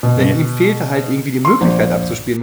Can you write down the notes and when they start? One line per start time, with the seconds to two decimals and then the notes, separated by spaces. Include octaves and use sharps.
0.03 B2
1.45 C6
1.61 A#1